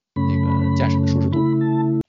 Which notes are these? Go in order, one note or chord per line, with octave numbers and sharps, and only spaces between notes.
F#2 C#3 A3 C#4 B5
C#3 A3 E4 B5
A5